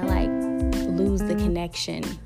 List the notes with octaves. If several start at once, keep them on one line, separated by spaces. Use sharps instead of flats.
C4 E4
G#3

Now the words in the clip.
of like lose the connection,